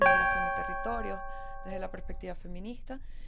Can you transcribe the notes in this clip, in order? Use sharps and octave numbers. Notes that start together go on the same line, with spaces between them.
C#5 G5